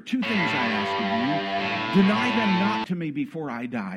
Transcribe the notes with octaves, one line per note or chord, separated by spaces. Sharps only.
A2
G2
A2
G2
A2
B2
A2
A2
A2